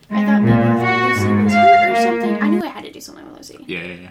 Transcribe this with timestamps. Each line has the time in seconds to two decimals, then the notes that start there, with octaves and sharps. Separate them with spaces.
0.12 G#3
0.44 A#2
0.80 F#4
1.20 G#2
1.50 F5
1.91 A#3
2.23 G#3